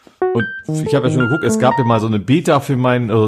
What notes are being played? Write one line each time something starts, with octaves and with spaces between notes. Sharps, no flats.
F#4
G6
D#3
A4
D#3
F6
A3
A#5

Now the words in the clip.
Und ich habe ja schon geguckt, es gab ja mal so eine Beta für meinen, also